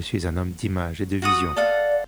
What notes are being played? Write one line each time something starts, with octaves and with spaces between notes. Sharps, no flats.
F#4 F#5 D#6
A4 D5 F5 F#5